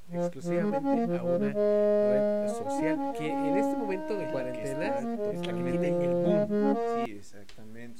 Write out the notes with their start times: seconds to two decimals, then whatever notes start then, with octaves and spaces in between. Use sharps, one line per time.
0.10 F3
0.42 F3
0.57 G#3
0.69 C#4
0.81 C#4
0.92 A#3
1.04 F3
1.20 F3
1.36 G#3
1.51 G#3
2.45 A#3
2.62 C#4
2.77 D#4
2.94 C#4
3.09 A#3
3.25 C#4
3.87 D#4
4.82 C#4
4.98 A#3
5.14 G#3
5.29 F3
6.24 G#3
6.47 G#3
6.61 C#4
6.70 A#3